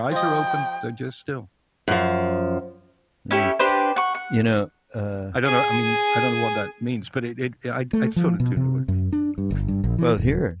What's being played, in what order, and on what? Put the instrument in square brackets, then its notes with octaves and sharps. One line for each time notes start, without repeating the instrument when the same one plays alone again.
[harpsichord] F3 D#5 [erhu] G5
[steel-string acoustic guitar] F#2 F3
[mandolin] C#4 E4 G4 A4
D4 G4 B4 C5
F#5 C#6
F#5
[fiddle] G#4 G#5
[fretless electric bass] A3
F3
B2
C3
F#2
D4
G2
G1
G2
A#1
E3
D#1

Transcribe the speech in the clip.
eyes are open. They're just still. Mm. You know, uh, I don't know. I mean, I don't know what that means, but it, it I, I sort of do know what it means. Well, here,